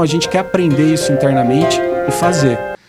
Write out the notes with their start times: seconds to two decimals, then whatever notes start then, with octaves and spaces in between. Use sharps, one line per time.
0.09 A#4
0.23 C5
0.70 F3
1.00 G3 C5
1.16 E5
1.31 F5
1.47 G4
1.61 F3 E4
1.72 F4
1.92 F4
2.08 G#4
2.23 G3 C5
2.38 C5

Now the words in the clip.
a gente quer aprender isso internamente e fazer.